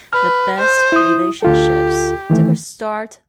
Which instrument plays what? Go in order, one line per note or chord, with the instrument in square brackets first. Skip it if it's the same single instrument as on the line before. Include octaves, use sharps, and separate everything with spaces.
[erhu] B4 [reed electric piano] F6
[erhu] C5
[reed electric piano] E4 D#6
[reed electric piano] D2 F4 A4 [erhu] G4
[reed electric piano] D#3 E3 A3